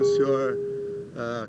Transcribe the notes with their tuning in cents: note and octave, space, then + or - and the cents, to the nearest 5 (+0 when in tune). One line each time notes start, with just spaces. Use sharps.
G#4 -40